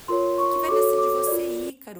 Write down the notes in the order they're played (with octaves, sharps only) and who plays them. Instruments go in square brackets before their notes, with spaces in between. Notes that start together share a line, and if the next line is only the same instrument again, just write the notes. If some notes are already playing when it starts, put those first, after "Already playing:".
[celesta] F4 A#4 C#5 C6
C#6
F#4 A4 C#5 D6
D6
F4 A#4 D5